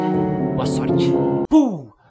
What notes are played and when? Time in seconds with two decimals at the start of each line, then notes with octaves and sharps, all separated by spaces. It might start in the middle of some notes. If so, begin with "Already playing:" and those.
Already playing: D#3 F#3 F#4
0.14 D2
0.39 C3
0.64 D2
0.89 C#3 F3 F4
1.14 C#2